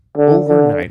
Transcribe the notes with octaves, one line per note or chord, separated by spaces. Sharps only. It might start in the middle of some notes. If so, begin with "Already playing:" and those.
D3
D3